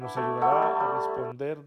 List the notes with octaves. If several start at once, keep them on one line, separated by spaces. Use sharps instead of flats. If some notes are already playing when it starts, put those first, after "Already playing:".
Already playing: D4 E4 B4 F#5 A5
A3
A3 F#5 C6 E6
G3
A3
G3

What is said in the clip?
nos ayudará a responder